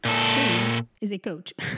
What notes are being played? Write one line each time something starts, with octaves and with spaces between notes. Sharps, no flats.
A#2 A4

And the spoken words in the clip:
Shane is a coach